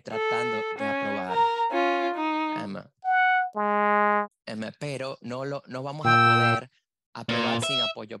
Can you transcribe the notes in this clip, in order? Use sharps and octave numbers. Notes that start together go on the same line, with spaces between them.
A4
C#4
A#4 A#5
C#4 F4
D#4
F#5
G#3
A#2 G5 E6
A#2
E5